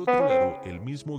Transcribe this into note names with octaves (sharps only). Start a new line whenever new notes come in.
B3
C#4
C4